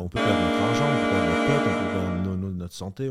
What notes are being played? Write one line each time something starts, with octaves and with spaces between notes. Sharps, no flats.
E3 G#3 A#3 D4 D#4